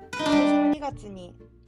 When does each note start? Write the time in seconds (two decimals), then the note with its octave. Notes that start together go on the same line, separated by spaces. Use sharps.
0.13 B4
0.19 D#4
0.26 D4
0.32 G3